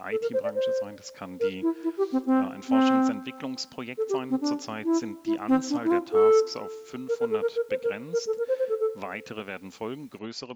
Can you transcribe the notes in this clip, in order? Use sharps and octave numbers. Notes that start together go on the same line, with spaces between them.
A4
A#4
C5
D5
C5
A#4
E4
E4
G4
C4
C4
C4
A4
G4
C4
D4
E4
E4
C4
D4
E4
F4
A4
A#4
A#4
A4
A#4
A#4
C5
A#4
A#4
A4
A#4
C5
C5
A4
A4